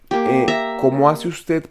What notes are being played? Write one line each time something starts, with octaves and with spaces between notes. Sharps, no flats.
A#3 G4
E5 A#5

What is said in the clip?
eh, cómo hace usted